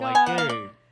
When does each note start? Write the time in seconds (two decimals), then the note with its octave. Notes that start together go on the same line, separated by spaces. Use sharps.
0.15 G#5
0.26 F#5
0.38 F5
0.49 D5